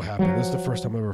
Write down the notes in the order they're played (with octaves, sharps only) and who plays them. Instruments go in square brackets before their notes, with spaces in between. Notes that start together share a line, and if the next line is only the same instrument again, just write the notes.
[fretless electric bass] F3 F#3